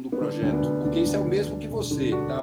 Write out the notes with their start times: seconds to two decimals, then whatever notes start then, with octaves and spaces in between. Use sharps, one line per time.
0.12 B3
0.21 D3 D4
0.42 D2 D4
0.53 B3
0.63 D2
0.85 D2 D4
1.06 D2
1.27 D2
1.49 D2
1.70 E1
1.91 D3
2.12 D3 D4 F#4